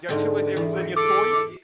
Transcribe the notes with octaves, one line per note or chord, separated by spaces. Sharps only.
G#2 D3 C4
E2
A4 D6